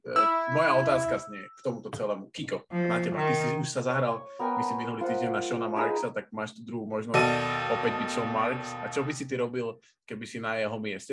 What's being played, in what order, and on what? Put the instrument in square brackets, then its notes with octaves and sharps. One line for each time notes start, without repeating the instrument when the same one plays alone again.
[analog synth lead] E4 [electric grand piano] E6
[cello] F3
D#3
[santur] C#5
B3 A#4 G5 G#5
F4 C5 F#5
G#3 D#4 G#4 B4
[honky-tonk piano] D#2 B2 A4 D5 D#5 D#7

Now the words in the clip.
Uh, moja otázka znie k tomuto celému. Kiko, na teba. Ty si už sa zahral, myslím, minulý týždeň na Shona Marksa, tak máš tu druhú možnosť opäť byť Sean Marks. A čo by si ty robil, keby si na jeho mieste?